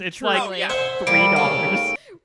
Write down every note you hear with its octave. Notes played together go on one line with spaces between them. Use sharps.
C5 E5 F#5 G#5
G3 A#3 A4 D7
D#2 C#3 A3 F5